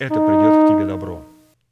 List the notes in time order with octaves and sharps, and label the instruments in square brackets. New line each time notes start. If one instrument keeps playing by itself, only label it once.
[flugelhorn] D#4